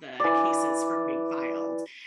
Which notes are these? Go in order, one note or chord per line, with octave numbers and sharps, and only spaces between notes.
E3 D5